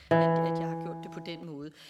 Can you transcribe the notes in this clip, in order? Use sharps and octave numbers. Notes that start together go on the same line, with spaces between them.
E3